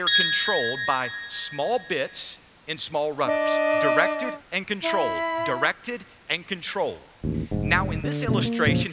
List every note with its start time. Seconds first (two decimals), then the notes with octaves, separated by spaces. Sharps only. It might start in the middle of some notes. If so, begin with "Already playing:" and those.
0.07 G#6 A#6
3.25 D4 D#5 D6
4.82 E4 B5
7.24 A1 D#2
7.51 F1 G#2
8.04 D3
8.28 B2 D3 F3 A3
8.45 A#3
8.65 E2 A#2 C#3 F3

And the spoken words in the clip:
are controlled by small bits and small rudders. Directed and controlled, directed and controlled. Now, in this illustration,